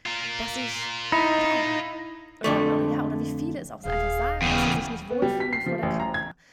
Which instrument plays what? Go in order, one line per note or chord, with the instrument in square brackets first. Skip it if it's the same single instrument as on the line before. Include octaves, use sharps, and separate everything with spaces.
[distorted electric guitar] F4 A#4
[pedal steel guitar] D#4 [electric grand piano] E4 B5
[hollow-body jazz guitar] F2 D3 A3
[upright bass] D#1 [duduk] G#4 [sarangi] F5
[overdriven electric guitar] E2 C#3 [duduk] B3 [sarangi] G5
[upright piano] B3
G3
B6
C7
F3
A1
A#5
G#6